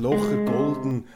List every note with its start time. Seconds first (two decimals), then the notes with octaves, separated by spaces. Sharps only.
0.12 G#3
0.47 C3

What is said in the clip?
Locher, golden,